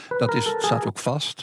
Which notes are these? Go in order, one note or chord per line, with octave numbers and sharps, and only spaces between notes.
B4
A#4
A4
G#4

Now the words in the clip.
Dat is, staat ook vast.